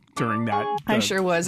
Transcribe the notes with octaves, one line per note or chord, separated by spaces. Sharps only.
D4 D6
G#4 C#6